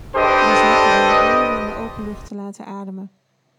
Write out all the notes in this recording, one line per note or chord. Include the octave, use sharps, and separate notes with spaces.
D4 G4 A4 B4 C5 D#5